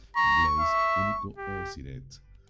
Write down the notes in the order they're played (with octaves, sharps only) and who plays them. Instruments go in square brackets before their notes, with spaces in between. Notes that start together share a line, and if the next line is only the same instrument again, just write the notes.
[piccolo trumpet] A#5 [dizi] C#6
[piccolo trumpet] E5
G4